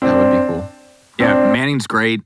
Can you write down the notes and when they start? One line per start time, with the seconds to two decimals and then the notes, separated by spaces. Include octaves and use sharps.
0.02 C4 D4
1.20 C4 D4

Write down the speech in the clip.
That would be cool. Yeah, Manning's great.